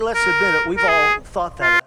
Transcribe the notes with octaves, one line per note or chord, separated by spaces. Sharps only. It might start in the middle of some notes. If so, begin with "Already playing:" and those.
A#4
A#4
G#4
F4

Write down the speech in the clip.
let's admit it, we've all thought that at